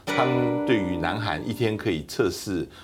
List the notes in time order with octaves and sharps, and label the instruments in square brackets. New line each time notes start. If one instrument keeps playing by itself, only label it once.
[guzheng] G3 D4 A#4 B4 F#5